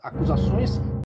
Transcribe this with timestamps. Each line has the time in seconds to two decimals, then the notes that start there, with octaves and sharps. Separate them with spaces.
0.12 F1 C#2 F#2 B2 D#3 C4